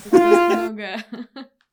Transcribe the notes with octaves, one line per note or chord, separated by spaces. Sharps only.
F4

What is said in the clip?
Тут у нас много.